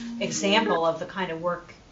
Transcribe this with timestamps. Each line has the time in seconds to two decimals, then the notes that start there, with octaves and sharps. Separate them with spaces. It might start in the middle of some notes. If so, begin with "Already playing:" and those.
Already playing: A#3
0.35 D#4
0.40 A#4
0.66 G#4